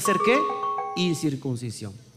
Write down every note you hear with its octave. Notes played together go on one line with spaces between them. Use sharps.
C#6
G#4
C#6
G5
C#6
G5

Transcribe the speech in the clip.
ser qué? Incircuncisión.